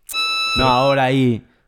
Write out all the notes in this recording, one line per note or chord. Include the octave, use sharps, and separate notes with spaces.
E6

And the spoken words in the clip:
No, ahora ahí.